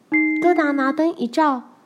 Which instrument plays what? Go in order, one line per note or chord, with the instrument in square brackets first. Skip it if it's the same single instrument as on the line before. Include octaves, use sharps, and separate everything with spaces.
[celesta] D#4 C7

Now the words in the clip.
戈达拿灯一照，